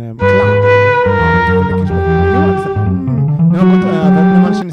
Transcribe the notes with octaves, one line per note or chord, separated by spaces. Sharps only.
G2 B4
G#2
B4
G2 A#4
E2
F2
F#2
F#2
F2 G4
E2
F2
F#2
G#2
F#2
C3
C#3
D3
E3
F3
F#3 F#4
G3
F#3 G4
F#3
F#3
G#3